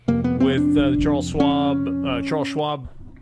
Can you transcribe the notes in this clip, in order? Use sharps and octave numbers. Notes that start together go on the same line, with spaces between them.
F2 C3 A#3
B3
C4
D4
C#4